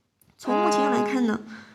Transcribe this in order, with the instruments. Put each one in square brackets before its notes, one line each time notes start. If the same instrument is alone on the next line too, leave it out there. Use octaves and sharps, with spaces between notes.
[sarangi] G#3